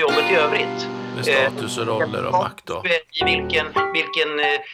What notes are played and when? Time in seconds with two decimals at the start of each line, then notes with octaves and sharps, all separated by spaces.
0.08 B2 G3 D4 F4 G4 A#4 F5
3.21 D#1 F#4 F#5
3.76 G4 G5 C#6 F6 B6
4.43 G5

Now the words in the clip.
jobbet i övrigt. Med status och roller och makt då? I vilken, vilken, eh,